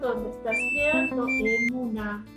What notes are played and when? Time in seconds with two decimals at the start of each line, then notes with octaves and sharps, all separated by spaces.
0.09 B3
0.51 D7
0.60 E7
0.94 C4
1.11 C4
1.28 D7
1.45 C7